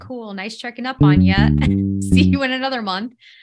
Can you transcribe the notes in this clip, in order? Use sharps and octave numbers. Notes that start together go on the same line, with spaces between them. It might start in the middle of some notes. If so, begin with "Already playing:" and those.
D3
F#2
D2
G2
F#2